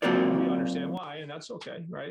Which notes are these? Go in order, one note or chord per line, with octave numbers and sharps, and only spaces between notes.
F#3 A#3 C4 F4 A#4 D5